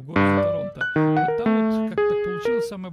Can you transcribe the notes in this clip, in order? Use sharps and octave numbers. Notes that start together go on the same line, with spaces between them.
G2
D5
F#6
D#3
F#5
A#4
A3
G#4
A#4